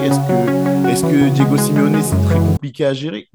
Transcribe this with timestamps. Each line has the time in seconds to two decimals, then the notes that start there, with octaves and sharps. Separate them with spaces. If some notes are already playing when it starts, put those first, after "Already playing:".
Already playing: C#3 C#4 F#4
0.11 C#3
0.29 F#3
0.48 C#4
0.66 C#4
0.84 F#4
1.03 E3
1.21 C#3
1.40 G#3
1.58 G#3
1.76 G#3
1.94 G#3
2.12 F#2
2.31 E3